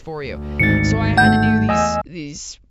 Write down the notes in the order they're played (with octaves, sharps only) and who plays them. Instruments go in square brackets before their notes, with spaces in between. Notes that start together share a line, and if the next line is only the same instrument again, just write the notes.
[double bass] D2
[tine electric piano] G#1 G#2 A6 [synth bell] C#7
[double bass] A3 [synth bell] F#5 G6
[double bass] E2 [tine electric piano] D#5 G#5 E6